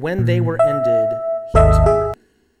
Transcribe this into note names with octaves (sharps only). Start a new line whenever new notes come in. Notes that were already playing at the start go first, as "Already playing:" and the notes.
A#2
E5
G#1 D#2 A4 D#5 E5
G#4 E5